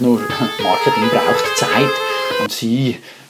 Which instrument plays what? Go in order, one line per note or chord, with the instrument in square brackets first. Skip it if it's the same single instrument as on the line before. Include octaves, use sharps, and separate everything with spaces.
[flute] G#4
[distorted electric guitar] A4
[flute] G#4 [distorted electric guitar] A#4
[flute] A4
G#4
A4
[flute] G#4 [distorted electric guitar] B4
[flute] A4
G#4
A4
[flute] G#4 [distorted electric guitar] C5
[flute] A4 [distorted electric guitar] B4
[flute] G#4
[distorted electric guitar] C5
[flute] A4
G#4
A4
G#4
[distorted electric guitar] B4 [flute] C5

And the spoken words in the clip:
Nur Marketing braucht Zeit und sie